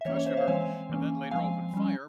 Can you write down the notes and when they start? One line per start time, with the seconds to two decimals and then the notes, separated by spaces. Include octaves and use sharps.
0.01 E5
0.05 E3 A#3 C#4 C#5
0.16 C#5
0.26 C5 E5
0.37 C#5 F5
0.47 E3 G#3 C4 F5 G#5
0.90 E3 A#3 C#4
1.31 F3 G#3 C4 F5 G#5
1.74 G3 C#4